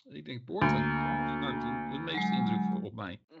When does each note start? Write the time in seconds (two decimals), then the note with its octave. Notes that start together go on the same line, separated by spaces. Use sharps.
0.62 D2 A#3
2.15 F#3 G#3